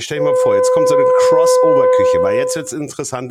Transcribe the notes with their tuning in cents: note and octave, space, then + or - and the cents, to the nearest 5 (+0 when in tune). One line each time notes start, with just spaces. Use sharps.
B4 +45